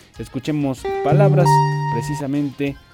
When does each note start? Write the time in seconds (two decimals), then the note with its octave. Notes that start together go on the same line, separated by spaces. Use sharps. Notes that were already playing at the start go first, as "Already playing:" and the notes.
0.85 G4
1.12 D3
1.46 A#5